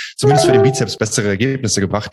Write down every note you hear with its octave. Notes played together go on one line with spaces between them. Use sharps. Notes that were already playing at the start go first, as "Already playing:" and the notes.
G#4
F#5
E5
F4
G4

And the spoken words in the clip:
zumindest für den Bizeps bessere Ergebnisse gebracht.